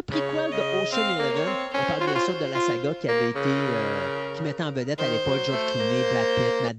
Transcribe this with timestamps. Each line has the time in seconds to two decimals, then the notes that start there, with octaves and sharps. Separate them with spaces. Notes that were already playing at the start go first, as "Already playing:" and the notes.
0.11 C#3 C#5
0.51 C#3 D#5
0.92 C4 F5
1.19 A#3
1.32 C#5
1.46 C4
1.73 C#4 C5
2.01 F4
2.07 F#4
2.15 F4
2.55 F4
3.09 A#3
3.35 C#3 A#4
4.98 D#3 C5
5.26 F#3
5.52 A3
5.80 A#3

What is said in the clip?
prequel de Ocean Eleven, on parle bien sûr de la saga qui avait été, euh, qui mettait en vedette à l'époque George Clooney, Brad Pitt, Matt